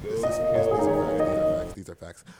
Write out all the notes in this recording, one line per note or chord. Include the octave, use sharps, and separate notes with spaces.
A#2 D#5
A#3
A#2 C#5
A#3 G#4
D#4
D#3 C#5
A#3
D#3 D#5